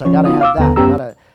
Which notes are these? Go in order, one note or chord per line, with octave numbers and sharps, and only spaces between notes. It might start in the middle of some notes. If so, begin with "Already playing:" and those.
F3 C#4 C#5
B3 D#4 F4 F#4 D#6
F5 D6 E6
D#2 D3 B3 A4 A#5
F#2 B3 C#4 G4 A#5 E6